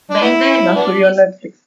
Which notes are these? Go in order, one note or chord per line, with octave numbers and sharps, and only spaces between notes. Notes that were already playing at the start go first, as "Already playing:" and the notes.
D4
B3 E4
B3 D4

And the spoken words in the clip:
20. No subió Netflix.